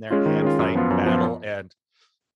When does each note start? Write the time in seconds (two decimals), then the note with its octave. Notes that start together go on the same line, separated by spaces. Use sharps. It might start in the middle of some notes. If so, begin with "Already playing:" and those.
0.10 G#3 C#4 F4
0.26 D#3
0.42 G#3 C#4 F4
0.59 F#2
0.75 F3 B3 F4
0.90 F#2
1.06 F3 B3 F4